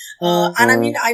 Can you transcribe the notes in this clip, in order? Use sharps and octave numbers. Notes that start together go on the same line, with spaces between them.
F3
A#2